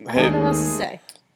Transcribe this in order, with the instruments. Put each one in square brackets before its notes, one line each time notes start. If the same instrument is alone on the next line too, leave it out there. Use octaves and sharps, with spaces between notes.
[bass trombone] D#2 [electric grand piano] G#3 A3 G#4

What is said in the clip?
I Hey, don't know what else to say.